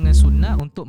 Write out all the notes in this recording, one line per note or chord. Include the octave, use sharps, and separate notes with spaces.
C#2